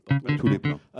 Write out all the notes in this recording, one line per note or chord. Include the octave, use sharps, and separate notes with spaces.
C#3
D3
C#3
D3